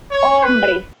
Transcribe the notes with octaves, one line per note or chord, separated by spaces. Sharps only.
C#5
B4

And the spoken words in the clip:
hombres.